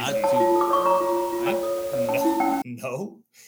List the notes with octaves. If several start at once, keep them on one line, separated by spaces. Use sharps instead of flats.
C#5
C#5 A5
F4
A4
D6
C#5 C#6
C#5 A#5
F4
C#5
F4
C#5
A4
C#5
C#5
C#4 A5
E4
C#4 G5